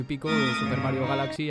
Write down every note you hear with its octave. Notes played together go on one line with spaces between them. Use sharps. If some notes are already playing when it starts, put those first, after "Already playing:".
F2 A3 A#4 D#6 A6
G2 C#3
D#4